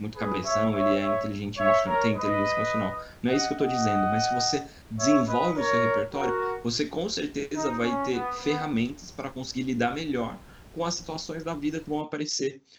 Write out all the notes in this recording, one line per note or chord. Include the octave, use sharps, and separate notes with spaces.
G#4 B4
C#5 E5
C#5 E5
C#5 E5
C#5 E5
A#4 C#5
B4 D#5
D#5 F#5
D#5 F#5
C#5 E5
B4 D#5
A#4 C#5
F#4 A#4
D#4
C#4
B3
B3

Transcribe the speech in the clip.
muito cabeção, ele é inteligente emocional, tem inteligência emocional. Não é isso que eu estou dizendo, mas se você desenvolve o seu repertório, você com certeza vai ter ferramentas para conseguir lidar melhor com as situações da vida que vão aparecer,